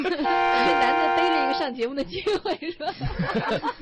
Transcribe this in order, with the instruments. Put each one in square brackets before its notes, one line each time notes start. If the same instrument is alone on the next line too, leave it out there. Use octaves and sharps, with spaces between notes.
[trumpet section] F4 A#4 G5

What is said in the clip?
你是难得逮着一个上节目的机会是吧？